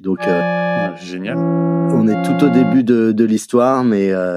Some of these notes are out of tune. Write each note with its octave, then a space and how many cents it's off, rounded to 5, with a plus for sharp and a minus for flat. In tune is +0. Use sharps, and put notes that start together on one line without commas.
F3 +10 D5 +0 G#5 +5
E3 +35 C#4 +0
F3 +0 C#4 +0 F5 +0